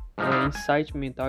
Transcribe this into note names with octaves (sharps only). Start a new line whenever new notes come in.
G#2 F3 D#4
D#4 E4 C5 D5 D#5 F5
G#5